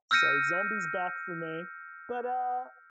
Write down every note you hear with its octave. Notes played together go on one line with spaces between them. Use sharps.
E6 F6 G6 A#6 C#7 D#7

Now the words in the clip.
So zombies back for me. But uh